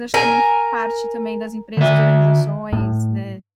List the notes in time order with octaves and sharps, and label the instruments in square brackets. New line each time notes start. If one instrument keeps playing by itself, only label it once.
[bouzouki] A#4 G#5
[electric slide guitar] D3 E5
[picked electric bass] A2